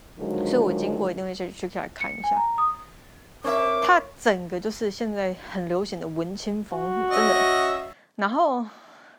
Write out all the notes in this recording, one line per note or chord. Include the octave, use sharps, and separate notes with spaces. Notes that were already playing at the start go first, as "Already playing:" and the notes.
D3 D#3 F3 F#3 G#3
C#7
G#5
A#5
D#6
C4 A#4 C#5 E5 C#6 D6
F#4
C#4 D#5 E5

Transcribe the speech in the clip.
所以我经过一定会下去去来看一下。它整个就是现在很流行的文青风，真的。然后，